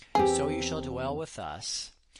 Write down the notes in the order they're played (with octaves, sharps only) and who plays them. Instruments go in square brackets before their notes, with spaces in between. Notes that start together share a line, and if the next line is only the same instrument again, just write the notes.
[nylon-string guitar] E2 C4 G4 [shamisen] G#4